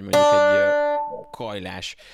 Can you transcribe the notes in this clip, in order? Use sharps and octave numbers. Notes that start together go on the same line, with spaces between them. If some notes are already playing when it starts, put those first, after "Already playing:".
D4